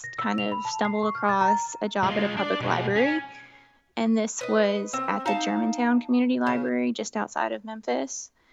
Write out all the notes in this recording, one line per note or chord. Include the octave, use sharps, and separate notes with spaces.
A#6
E6
F7
B5
A5
C7
C#6
F6
A6
A#5
G#3 F4
D4 D5
B2 G#3
C#4
B4 D#5
C4
D#4 F5 A5
C#3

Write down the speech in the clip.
kind of stumbled across a job at a public library. And this was at the Germantown Community Library just outside of Memphis.